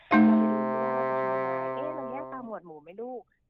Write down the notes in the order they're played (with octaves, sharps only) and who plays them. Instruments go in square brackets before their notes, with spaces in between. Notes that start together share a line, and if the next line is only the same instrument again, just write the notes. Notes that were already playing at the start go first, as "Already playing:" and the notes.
[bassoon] C3 [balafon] A3 D#4 F5